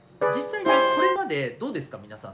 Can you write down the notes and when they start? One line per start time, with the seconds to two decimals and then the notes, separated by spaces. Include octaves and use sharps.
0.21 G#4 B4 D5
0.66 E4 G4 C5 G#5